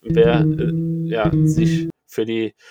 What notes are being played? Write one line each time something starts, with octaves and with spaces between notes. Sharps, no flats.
E3
E3
D#3
E3
E3
D#3
E3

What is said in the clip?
wer äh, ja, sich für die,